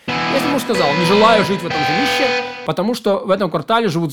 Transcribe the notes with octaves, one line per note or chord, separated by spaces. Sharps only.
B2 E3
B1 B4
B3 G5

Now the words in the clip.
Если муж сказал, не желаю жить в этом жилище, потому что в этом квартале живут